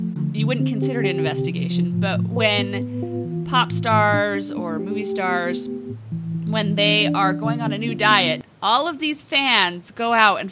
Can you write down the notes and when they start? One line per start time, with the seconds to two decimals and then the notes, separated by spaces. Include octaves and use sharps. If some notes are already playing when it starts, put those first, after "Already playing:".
Already playing: F3 A3
0.15 D3
0.37 D3
0.60 C4
0.82 G4
1.04 G4
1.26 C3
1.48 F3
1.70 F3
1.92 A2
2.15 A2
2.36 B4
2.58 B3
2.81 B3
3.03 F4
3.25 E3
3.47 E3
3.69 A2
3.91 A2
4.13 D4
4.35 D4
4.57 A3
4.79 G4
5.01 G4
5.24 B3
5.45 B3
5.68 B3
5.90 A2
6.12 E3
6.34 E3
6.57 E3
6.78 D4
7.01 D4
7.23 D4
7.45 D3
7.66 B3
7.89 F4
8.10 B3